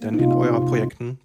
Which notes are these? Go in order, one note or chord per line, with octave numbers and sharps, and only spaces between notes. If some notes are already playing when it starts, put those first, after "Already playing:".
Already playing: A#3
D#4
C3 F4
C3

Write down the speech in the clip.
denn in eurer Projekten